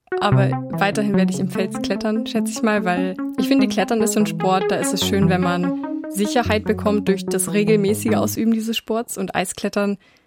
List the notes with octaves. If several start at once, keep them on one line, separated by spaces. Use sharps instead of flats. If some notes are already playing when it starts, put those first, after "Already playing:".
F#4
C3
C4
E3
C#3
F#3
C#3
A3
C4
A3
C4
A3
C#4
A3
C#4
C#4
C4
G#3
C4
G#3
E3
G#4
G#4
C#4
F#2
E3
C#4
C#4
D#4
D#4
D#4
F#2
F#3
C#4
F#3
F#3
E3
E3
G#2
G#2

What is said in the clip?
aber weiterhin werde ich im Fels klettern, schätze ich mal, weil ich finde, Klettern ist so ein Sport, da ist es schön, wenn man Sicherheit bekommt durch das regelmäßige Ausüben dieses Sports und Eisklettern